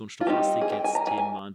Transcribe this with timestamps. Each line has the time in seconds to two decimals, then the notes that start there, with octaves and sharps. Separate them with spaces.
0.21 F4
0.27 G3 C4 D#4 G4
0.61 G#4
0.73 G5
0.84 G#5
0.95 A#5
1.07 G#5
1.18 G#5